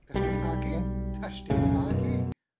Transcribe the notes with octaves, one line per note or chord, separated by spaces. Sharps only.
B1 G3
B1 F2 A2 C#3
F#2 B2